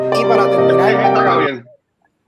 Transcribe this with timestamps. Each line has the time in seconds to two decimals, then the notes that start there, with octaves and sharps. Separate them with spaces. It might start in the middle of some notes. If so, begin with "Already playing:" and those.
Already playing: C3 D#5
0.12 D5
0.24 G3 A#3
0.35 D5
0.58 C3 D#5
0.81 F#5
0.92 G3 A#3
1.04 G5
1.18 D#6
1.26 C3 D6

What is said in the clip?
Y para terminar. Está bien.